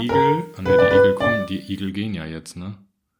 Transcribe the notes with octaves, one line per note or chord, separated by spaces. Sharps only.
A#4
B4
D5
B4
D5